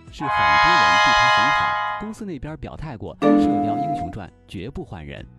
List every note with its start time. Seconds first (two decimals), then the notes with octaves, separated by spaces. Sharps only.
0.22 D#5 F5 F#5 G#5 B5 C6
3.22 E3 G#3 B3 D4 A4 D5 F5